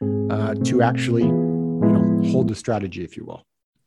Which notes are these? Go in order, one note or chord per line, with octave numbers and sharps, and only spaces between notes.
G#2 G#3 C4 G#4
B2 A3 C4
E3 B3 F4 G#4
A2 F3 G#3 B3 E4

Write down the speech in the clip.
uh, to actually you know hold the strategy if you will.